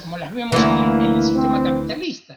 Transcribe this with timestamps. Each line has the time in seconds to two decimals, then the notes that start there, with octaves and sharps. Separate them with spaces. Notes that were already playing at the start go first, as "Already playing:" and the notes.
0.52 D2 E3 A#3
1.36 C4